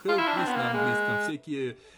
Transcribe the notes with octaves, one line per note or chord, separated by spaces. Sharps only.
F4
E4
D4
C4
B3
A#3
G#3